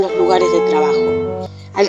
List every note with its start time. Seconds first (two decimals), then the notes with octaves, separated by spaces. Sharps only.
0.10 E2 A4
0.48 F#3
0.85 E2
1.23 F#3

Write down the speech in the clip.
los lugares de trabajo, al